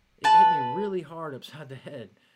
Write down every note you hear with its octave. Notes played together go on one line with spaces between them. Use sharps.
B4 A5